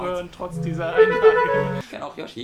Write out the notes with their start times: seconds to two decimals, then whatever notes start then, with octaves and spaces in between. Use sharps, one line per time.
0.46 C#3 E3
0.92 B4
0.97 A4
1.10 B4
1.23 A4
1.36 B4
1.48 C#3 F#3 C#5